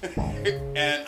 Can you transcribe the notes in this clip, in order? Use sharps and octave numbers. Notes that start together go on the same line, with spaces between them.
G#1 C#2 A2
G#2 C#3
C#3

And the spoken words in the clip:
and